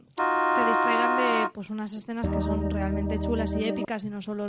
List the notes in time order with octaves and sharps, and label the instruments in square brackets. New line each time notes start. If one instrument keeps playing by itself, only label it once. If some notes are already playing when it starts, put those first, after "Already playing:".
[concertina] D#4 F4 F#4
[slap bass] D#2 [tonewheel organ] G3 D#4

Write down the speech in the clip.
te distraigan de pues unas escenas que son realmente chulas y épicas y no solo